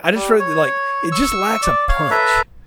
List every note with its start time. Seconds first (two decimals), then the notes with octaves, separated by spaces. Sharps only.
0.15 G3
0.40 C#5
1.12 C#6 E6
1.62 D5
1.88 C#5 F5
2.11 A4 B4 E5 A#5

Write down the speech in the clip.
I just wrote that like it just lacks a punch.